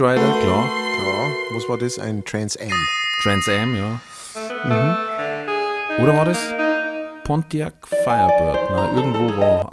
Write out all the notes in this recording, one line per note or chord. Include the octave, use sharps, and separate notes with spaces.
A3 F#4 A#4 B4 C6
D#6 A6 A#6 C7 D#7
A3
B3
A3
D3
G#4
D#4
A#3
D#4
D5
G#5
D5
C5
A#5
A4
A4
G#4
D#5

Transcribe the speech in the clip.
Rider, klar. Klar. Was war das? Ein Trans Am. Trans Am, ja. Oder war das Pontiac Firebird? Na, irgendwo war,